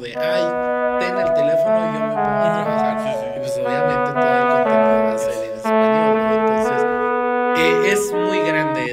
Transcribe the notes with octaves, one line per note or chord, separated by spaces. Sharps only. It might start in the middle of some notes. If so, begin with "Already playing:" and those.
B3 D#5
E5
A3
G#3 F#5
E5
A3 D#5
F#5
E5
E5
C#5
B3
B3 E5
E5
A3 C#5
A3 A4
A3
B3
G#4
D#4